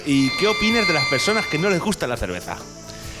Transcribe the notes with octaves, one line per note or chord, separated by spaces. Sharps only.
D6 C7